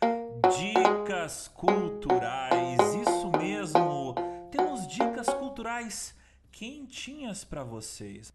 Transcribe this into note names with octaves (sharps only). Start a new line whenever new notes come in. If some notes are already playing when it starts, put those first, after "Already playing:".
A#3
F#3
F#3
G#3
G#3
F#3
F3
G#3
F3
D#3
F3
F3
F#3
A#3
C#4